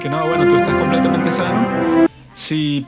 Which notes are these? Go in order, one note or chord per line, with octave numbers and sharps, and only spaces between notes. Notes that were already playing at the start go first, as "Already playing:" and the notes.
Already playing: F4
F2 E3 G3
E2 B2 G3 C4
G2 F3 B3
E2 B2 G3 C4
E2 C3 F3 E4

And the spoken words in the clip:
que no, bueno, tú estás completamente sano. Si,